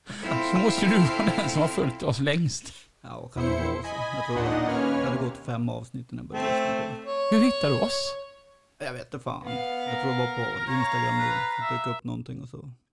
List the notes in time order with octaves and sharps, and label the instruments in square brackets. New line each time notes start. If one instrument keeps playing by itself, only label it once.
[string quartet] C4 E4 F4 A4 F5 G5
[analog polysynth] E2 E4 C5 C#7
D#5 G#5 B5
D#2 A#2 D4 D#4 D#5 F#5
D#2 A#3 C#4 B4 C#5 F6
C3
[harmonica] A3 C4
C#5
[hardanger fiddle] B3 F5
[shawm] A#4
[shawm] C#5 [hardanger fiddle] F5 A#5
[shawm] B4
E5